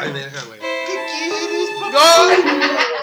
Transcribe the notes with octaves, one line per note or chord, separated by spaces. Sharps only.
E4 C5
A5
G#4
F#4 A#4
C#4 D4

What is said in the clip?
Ay, deja, güey. ¿Qué quieres, papá?